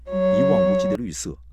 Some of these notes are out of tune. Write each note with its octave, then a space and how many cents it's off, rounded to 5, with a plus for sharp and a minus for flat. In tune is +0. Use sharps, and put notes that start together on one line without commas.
F#3 +20 C#5 +0